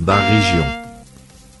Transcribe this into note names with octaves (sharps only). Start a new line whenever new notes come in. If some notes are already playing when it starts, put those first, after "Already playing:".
A#3 F5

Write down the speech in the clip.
da região.